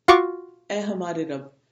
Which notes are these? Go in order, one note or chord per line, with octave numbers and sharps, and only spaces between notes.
F4 F#4 F5 C#6 D6